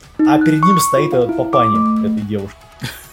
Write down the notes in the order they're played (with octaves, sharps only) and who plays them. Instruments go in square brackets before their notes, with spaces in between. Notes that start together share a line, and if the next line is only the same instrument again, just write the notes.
[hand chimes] D#4
F#6
C#6
F4
F5
E4
D6
A3